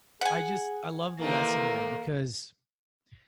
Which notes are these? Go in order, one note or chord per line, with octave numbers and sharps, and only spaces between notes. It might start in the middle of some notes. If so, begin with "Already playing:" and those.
G#4 F#5 G#5
C3 D#3 E3 A3 A#3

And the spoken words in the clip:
I just I love the lesson there because